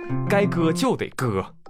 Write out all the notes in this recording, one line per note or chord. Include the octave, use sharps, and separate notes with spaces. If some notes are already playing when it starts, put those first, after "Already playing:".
Already playing: F4
C3
F3
C3
F3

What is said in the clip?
该割就得割，